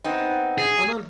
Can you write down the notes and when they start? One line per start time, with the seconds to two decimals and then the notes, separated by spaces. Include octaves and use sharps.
0.04 B3 C4 D#4
0.58 G#4